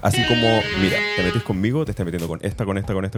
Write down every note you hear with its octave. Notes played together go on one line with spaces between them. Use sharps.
F#4
D#4
G#3
F#3
G#3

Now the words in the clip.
Así como, mira, te metís conmigo, te estás metiendo con esta, con esta, con esta,